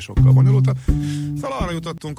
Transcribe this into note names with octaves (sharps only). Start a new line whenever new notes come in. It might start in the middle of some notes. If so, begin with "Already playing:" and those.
C3
D3
E3